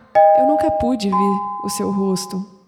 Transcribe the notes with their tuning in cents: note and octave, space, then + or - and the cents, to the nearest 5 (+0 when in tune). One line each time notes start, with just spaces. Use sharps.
D#5 +0 G5 +40
G#5 -30 C6 -40